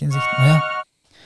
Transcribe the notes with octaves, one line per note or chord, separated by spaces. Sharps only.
D#5 F#5 C#6 F6